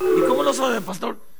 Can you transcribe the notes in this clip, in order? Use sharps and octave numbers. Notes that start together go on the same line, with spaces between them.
F#4
A4
E4
G4
C5